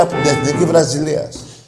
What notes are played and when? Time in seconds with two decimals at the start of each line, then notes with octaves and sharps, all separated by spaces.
0.12 E2 C3 D#3 G3 A4
0.53 A#2 F3 G#3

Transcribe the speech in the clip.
από την Εθνική Βραζιλίας